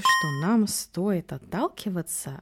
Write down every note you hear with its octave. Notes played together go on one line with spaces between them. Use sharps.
C6 A#6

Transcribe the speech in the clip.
что нам стоит отталкиваться